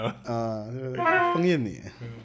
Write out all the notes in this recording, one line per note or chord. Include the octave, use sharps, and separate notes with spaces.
F4
E4
F#4
F4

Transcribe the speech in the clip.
嗯，就是封印你。